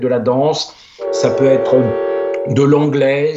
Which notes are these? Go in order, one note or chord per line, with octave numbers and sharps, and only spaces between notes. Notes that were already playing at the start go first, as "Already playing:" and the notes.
F4 G4 A4 A#4 C#5